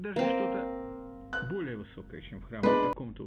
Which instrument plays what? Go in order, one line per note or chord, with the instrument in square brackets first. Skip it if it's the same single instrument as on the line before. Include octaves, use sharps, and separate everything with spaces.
[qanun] A#3 C4
[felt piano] F#6
[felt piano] G#3 D4 [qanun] B4